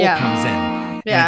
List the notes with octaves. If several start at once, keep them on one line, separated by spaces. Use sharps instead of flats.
F2 A#3 D#4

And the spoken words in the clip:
Yeah. comes in. And Yeah.